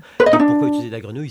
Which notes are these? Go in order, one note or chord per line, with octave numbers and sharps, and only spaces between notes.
B4
D#5
D#4
D4